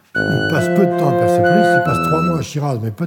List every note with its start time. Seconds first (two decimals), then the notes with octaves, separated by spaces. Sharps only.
0.15 G#1 F#6
0.57 F3 E5
0.90 C5
1.44 F#6
1.85 E2 E6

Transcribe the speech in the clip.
il passe peu de temps à Persépolis, il passe trois mois à Shiraz, mais peu